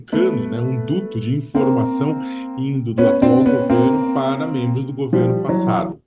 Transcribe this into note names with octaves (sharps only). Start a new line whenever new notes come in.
A3 B3
A#3 C4
B3 C#4
C4 D4
B3 C#4
A#3 C4
F3 G3
E3 F#3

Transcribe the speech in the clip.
cano, né, um duto de informação indo do atual governo para membros do governo passado.